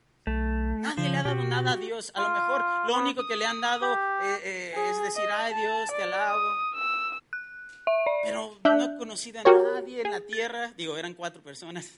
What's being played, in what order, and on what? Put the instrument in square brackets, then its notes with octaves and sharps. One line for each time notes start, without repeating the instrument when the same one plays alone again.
[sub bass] B1 [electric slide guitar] A3
[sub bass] C#3 [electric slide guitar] F3
[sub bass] B2 [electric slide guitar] F#4 G4
[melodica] F4
B3
D#6
G4
[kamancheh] G#4
D#5
A5
D5
D#6
E6
[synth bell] F#6
E5
D5
[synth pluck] D4 E5 F#6 G6
F#4 G4 A#4 C#5
G#4
A6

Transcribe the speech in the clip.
Nadie le ha dado nada a Dios. A lo mejor lo único que le han dado eh, eh, es decir, ay Dios, te alabo. Pero no he conocido a nadie en la tierra, digo, eran cuatro personas,